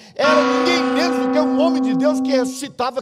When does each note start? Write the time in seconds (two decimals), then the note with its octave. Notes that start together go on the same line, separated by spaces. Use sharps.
0.24 C4 B4 C#6 F6